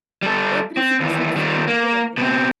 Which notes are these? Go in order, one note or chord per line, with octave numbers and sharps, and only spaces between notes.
G3 A4
C4
D#2 E3
D#3 G3
A#3
B2 C4